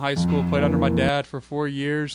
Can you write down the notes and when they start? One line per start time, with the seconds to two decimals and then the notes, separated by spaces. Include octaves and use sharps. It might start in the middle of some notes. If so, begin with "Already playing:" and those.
0.16 F2
0.55 E3 A#3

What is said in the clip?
High School, played under my dad for four years.